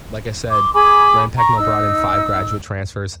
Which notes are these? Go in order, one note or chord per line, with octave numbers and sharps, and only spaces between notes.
C6 D6
G#4 G#5 B5 D6
A#5 C#6
D#4 E6